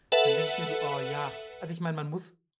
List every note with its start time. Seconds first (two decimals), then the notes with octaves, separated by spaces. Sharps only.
0.12 A4 B4 E5 F#5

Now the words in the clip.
dann denke ich mir so, oh ja. Also ich meine, man muss